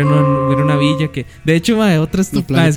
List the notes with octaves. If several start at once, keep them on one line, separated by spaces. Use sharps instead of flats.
C#4 C5 C6 D6